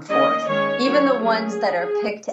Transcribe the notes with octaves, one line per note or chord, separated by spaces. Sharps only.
D#3 A#3 C#4 D#5
D#3 G#3 C#4 C#5
D#3 F#3 C#4 C#5
F#3 A#3 C#4 G#4